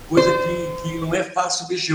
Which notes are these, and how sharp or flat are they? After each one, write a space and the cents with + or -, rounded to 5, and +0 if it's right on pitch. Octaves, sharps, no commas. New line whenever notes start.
C5 -30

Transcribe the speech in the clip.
Coisa que, que não é fácil mexer.